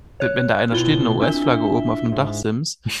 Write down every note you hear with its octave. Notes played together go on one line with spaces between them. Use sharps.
C#5 F#6
B2 E4 F4 G7
D4 A#4 E5
G#2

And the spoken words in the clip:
wenn da einer steht, eine US-Flagge oben auf einem Dach Sims,